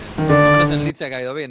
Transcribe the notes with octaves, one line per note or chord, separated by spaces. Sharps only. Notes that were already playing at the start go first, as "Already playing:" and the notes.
D#3
D3 D5